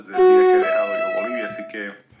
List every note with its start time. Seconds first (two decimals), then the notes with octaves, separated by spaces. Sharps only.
0.14 F#4
0.66 E5